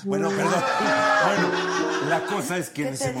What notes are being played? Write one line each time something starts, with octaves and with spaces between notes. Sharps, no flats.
G3
C#4 D#5
C5
F3 D4 F#4 A4
D#4 E4 A#4